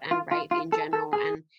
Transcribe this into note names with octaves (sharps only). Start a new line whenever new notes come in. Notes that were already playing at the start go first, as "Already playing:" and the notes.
F4
F4
F4
A4
A4
G#4